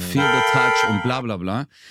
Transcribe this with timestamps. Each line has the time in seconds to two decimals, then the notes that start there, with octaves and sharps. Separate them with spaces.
0.18 A4 A#4 F5 G5 B5 G6